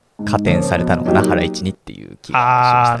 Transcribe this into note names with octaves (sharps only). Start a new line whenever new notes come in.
G#2
F3 A#3 C#4
B2
F#3 A#3 D#4 G4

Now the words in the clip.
加点されたのかな、ハライチにっていう気がしました、ね。